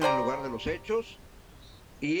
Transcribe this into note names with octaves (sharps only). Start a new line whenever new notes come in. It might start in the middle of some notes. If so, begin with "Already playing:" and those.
G4 C5 D5 A#5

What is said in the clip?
en el lugar de los hechos, y